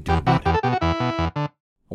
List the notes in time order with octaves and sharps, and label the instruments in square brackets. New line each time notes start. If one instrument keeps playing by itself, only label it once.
[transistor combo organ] E2 G4
C3 E3 F#4
E2 G4
A4
B2 G4
F#4
E2 E4
B2
E2
D3